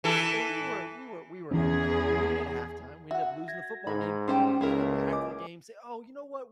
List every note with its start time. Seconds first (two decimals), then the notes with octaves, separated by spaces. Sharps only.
0.04 E3 A4
1.51 E2 E3 C#4 G#4
3.11 F#4 E5 F#5
3.48 G#6 A#6
3.87 G#2 B5
4.28 G3 C#4 C5 G5 C6
4.61 C#2 A#3 E4 A#4
5.12 D#5 G#5 D6